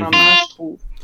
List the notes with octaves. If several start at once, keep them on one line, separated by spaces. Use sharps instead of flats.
F4